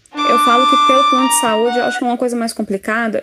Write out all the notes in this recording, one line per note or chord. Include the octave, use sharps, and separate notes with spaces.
D4 D6
A#5
F#5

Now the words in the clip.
Eu falo que pelo plano de saúde, eu acho que é uma coisa mais complicada.